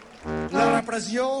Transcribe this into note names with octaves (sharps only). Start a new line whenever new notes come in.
D#2
D#3 A#3 C#4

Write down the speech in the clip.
La repressió